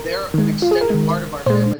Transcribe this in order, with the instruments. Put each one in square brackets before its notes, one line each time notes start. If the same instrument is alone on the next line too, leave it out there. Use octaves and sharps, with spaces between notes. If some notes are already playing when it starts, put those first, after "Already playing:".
Already playing: [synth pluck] A#4
D#3 G#3
F4
G#4
A#4
D#3 G#3
A#2 G#3 C5